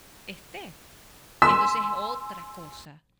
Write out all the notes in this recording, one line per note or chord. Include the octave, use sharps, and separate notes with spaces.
G#5 C6 E6 B6